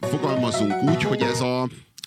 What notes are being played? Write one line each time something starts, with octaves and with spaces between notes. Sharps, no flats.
B2 C#5
F#3
D#5
B2
F#3 E5
F#3 F#5
B2 E5
G#3 G#4
B2 A#4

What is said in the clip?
fogalmazzunk úgy, hogy ez a,